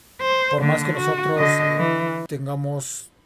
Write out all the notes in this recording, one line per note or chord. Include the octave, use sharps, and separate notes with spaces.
C5
D3 A#3
F#4
D3 D#5
E3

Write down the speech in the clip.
Por más que nosotros eh, tengamos